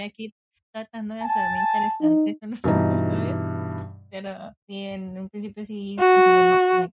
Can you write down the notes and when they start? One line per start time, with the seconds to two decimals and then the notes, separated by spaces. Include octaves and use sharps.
1.22 G#5 A5
2.01 D#4
2.64 G2 B2 E3 D#4
5.99 F#4